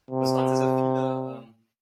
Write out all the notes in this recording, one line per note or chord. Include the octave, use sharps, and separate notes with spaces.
C3